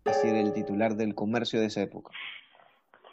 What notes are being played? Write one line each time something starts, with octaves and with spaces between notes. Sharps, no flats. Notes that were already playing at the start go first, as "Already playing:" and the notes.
G#4 C#5 D5 G5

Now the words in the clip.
Así era el titular del comercio de esa época.